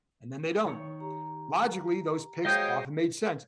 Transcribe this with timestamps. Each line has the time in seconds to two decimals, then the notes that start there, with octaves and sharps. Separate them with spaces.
0.65 D#3 C#5
1.00 G4 A#5
2.45 G#3 F#4 C5 C#5 D#5 F5 G5 D#6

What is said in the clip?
And then they don't. Logically, those picks often made sense.